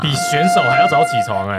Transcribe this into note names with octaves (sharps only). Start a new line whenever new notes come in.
F5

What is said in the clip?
比选手还要早起床哎。